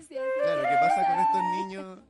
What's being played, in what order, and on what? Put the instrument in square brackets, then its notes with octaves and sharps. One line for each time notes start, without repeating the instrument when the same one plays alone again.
[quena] C5
D5
F5
G5
A5
A#5